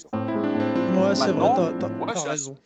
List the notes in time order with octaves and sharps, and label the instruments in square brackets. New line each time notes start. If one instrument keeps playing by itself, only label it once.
[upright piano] A2 [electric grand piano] C4
[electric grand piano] E4
[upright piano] G#3
[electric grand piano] D4
[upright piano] A2
[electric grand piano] C4
[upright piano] F3 [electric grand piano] C4
[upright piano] A2
G#3
A2
F3
A2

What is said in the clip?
Ça. Ouais, c'est vrai, t'as t'as- ouais, t'as c'est un- raison.